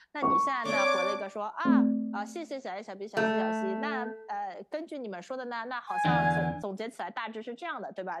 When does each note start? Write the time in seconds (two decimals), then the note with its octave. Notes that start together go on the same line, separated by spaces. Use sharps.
0.22 C#6
0.65 C4 D4 C#5 D6
1.65 A3 C4 D5
3.17 A3
5.88 G#5
6.05 E2 D3 D4